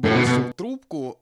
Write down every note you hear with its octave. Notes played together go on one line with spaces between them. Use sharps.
A2
B2
B2